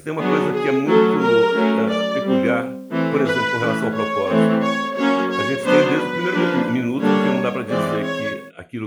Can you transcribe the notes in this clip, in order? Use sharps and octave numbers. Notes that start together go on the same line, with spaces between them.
F#3 B3 D4 G#4
G#4
F#3 A3 C#4 A4
A#4
F#3 A3 C#4
D5
G3 C4
E3 A3 C4
B4
E3 A3 C#4
C#5
E3 A3 C4
C#5
F#3 A#3 C#4 C#5
C#5
F#3 B3 D4 C5
B4
F3 A#3 D4
D3 G3 A#3 D4 C#5
E3 G#3 C4 D5
C#5